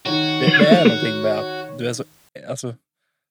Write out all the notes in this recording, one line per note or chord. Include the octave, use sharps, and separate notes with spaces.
D#3 F#4 C#5